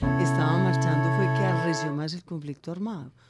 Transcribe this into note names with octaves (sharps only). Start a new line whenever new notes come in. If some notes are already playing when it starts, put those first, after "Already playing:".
C3 B3 C#4 E4 A4 C#5